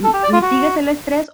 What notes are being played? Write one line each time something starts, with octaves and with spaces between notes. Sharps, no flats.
A4
G4
D5
F4
F#4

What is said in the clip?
mitigues el estrés